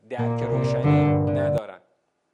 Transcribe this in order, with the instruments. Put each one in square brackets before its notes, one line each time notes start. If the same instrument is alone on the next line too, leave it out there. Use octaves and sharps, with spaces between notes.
[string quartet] A#2 [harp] A#3
[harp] C2
[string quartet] C3
[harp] A#2
[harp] G2 [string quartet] D3
[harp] G2
D3